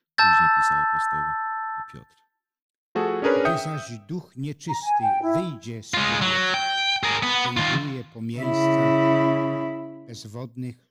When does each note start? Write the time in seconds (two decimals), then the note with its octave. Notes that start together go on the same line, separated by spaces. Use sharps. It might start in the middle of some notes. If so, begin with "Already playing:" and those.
0.18 A5 E6 G6 A6
2.95 F3 A3 F#4 G#4 A4
3.22 C#4 D4 G#4 A#4 B4 C#5
3.45 E5 G5 D#6 G6 C#7
4.68 A#5
4.83 G#5
5.02 G5
5.22 E4
5.94 G#3 F4
6.22 F#3
6.54 G5
7.03 G#4 A#4
7.23 B3
7.57 D#3 F4
8.38 C#3 E4